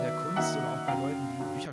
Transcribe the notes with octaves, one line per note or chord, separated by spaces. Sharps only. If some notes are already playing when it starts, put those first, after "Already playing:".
Already playing: D#3 F#3 B3 D5 E5
D#3 F#3 A#3 D#4 E5 F#5
F#2 C#3 F#3 F5 G5
G2 D3 F#3